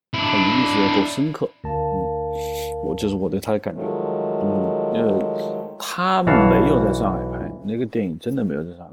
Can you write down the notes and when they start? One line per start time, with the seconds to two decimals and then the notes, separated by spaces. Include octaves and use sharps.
0.15 D4 E4
1.64 D2 A#4 F5 A5
3.75 D#3 F3 F#3 G#3 A3
6.27 B1 E3 F#4 F5 A5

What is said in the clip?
他一定是要够深刻，嗯，我这是我对他的感觉，嗯，呃，他没有在上海拍那个电影，真的没有在上海。